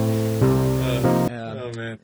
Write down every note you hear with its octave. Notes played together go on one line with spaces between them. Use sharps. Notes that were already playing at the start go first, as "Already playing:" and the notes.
Already playing: A2 A3 C4
C2 C3 G3
C3 F3 A#3 D#4